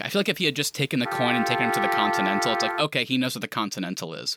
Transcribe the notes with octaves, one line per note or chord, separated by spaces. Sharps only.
F4 G4 A4